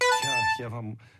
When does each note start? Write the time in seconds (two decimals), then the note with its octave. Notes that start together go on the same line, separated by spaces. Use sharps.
0.01 B4
0.12 A5
0.22 A5